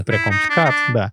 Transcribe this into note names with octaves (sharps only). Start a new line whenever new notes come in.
E4
D#4
D4
D#4
D4